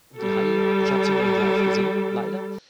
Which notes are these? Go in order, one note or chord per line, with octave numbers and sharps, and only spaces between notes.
G3 A4